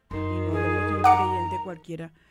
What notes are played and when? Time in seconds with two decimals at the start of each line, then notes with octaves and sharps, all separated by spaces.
0.11 F#2 D#3 C6
0.52 G#4
1.04 F#5 A#5 D6 C#7